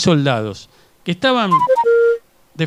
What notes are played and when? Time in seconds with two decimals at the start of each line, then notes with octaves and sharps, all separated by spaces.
1.51 C6
1.60 B5
1.68 C5
1.76 A#5
1.85 A#4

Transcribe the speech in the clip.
soldados que estaban de